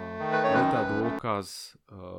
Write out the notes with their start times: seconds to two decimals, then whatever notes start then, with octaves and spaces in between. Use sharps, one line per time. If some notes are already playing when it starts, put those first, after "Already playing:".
Already playing: A3
0.19 D#3
0.32 B4
0.44 F#2 C#5
0.54 B4
0.74 F#2 B4
1.03 A3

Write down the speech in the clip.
veta, dôkaz,